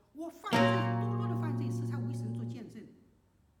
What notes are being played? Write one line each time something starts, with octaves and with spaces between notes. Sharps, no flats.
A#2 F#3 A#3